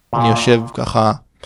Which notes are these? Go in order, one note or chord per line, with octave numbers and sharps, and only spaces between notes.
A#2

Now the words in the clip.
אני יושב ככה